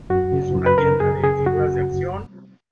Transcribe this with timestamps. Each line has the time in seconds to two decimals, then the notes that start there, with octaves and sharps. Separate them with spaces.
0.10 F#2 F#4
0.32 C#3
0.56 F#2
0.66 B4
0.78 C#3 A#4
1.00 F#2 G#4
1.23 C#3 G#4
1.46 F#2 F#4
1.68 C#3
1.91 F#2